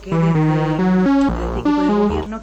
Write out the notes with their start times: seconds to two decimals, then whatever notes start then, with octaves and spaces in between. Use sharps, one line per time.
0.12 E3
0.35 D#3
0.79 F#3
1.06 C#4
1.29 A#1
1.65 D4
1.89 G#3
2.10 D#2